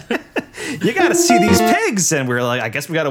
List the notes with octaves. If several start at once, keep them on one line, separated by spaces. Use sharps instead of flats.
E4 F4
F5
F#2 A#3
A3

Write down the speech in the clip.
you got to see these pigs, and we are like, I guess we got to